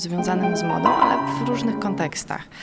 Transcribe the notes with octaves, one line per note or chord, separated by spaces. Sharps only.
G#3 G5
G#3
G5
E4
C#4 A#5
E4 B5
C#4 B5
C#3
C#3
C#4
G#3
C#3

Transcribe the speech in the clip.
związanym z modą, ale w różnych kontekstach.